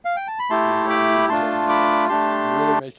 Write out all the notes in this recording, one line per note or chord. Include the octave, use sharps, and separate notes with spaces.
F5
G5
A5
B5
A3 E4 G4 A5 C6
B5 D6
A3 D4 F4 A5 C6
B5 D6
A3 D4 G4 A5 C6